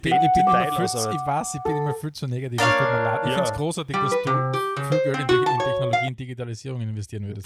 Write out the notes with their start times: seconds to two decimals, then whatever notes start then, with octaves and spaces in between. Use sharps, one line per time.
0.11 F#5
0.47 D6
1.65 A4
2.58 A#3 D4 C#5 F5
3.94 G3
4.12 B4
4.27 C3
4.53 G4
4.76 C#3
4.92 C5
5.14 C4
5.29 F#4
5.46 A5
5.60 C#5
5.93 F5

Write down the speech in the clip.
bin, ich, immer viel, zu- ausarbeite. ich weiß, ich bin immer viel zu negativ, es tut mir leid. Ich Ja. finde es großartig, dass du viel Geld in, Te- in Technologie und Digitalisierung investieren würdest.